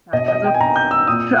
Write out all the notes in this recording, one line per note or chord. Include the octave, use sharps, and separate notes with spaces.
B2 D#5
D#5
G5
G#5
B2 A#5
G6
E6
A#2 D#6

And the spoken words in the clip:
Zeit. Also für